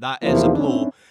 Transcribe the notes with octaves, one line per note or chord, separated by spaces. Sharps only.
E2 C3 F3 A#3 E4
E4
D#4
D4
C#4
C4